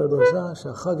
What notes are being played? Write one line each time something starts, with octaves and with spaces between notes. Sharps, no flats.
B4